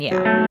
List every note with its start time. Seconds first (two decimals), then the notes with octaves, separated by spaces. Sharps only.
0.11 F#3
0.25 A3